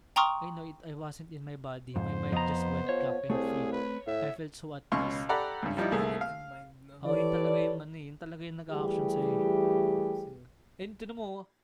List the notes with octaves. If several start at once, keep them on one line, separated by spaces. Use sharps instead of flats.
G5 A#5 C6 C#6 D#6 F6
F2 G#2 C5
F2 B3 D#5 A#5
F3 C#5
C2 A3 C4 G#4
B4
A2 E5
C#2 B2 C#4 F5 C6 C#6
G4 A4 D5 F#5 A#5 B5
C#2 G2
F3 G3 D#4 E4
C2 A3 A#3 G#4
F5
E3 G4 A4 B4 C#5 D5
E3 G3 A3 G4 G#4